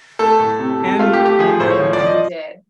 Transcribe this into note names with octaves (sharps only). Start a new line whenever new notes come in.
A3 A4
A2
C3
C3
A3 F4
G4
A3
G4
F3 G#4
A2 C5
C#5
F3
D5
F3
D#5